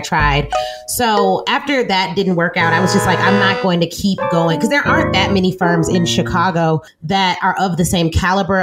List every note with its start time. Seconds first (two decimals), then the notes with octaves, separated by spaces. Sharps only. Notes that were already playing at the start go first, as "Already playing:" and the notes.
0.20 G#1
0.52 D#5 F#5
1.17 A#4
2.60 A#2 G#3 A4 B4 G#5
3.26 B3
4.18 C5 C#5 A5 D6
4.50 D4
4.85 D#2 G#2 F4 C5 D5 C#6
5.61 E4 G4 G#4
5.91 A#2 A#6